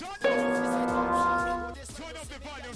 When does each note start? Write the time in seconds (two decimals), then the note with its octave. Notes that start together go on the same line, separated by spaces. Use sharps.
0.24 A1 F3 A#3 B3 C#5
0.89 F4